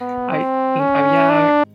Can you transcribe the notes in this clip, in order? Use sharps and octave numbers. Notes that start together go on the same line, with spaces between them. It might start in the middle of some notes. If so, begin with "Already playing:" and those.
Already playing: B3
C4
C#4
D4